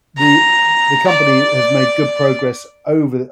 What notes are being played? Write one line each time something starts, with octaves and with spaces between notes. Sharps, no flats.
A#5
D5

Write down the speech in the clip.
the the company has made good progress over